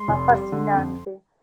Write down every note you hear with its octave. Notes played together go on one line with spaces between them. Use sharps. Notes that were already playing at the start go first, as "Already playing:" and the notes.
Already playing: C6
F1
G3
D3
F2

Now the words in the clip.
más fascinante